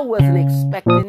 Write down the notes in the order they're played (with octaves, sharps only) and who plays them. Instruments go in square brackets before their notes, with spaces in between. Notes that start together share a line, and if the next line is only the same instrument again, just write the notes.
[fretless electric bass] C#3
[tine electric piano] A#2 F3 D#6